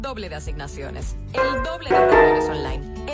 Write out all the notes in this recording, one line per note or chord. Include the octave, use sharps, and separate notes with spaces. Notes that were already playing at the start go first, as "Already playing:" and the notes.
C5
F#4 B4 E5
D#4 G#4 A#4 A5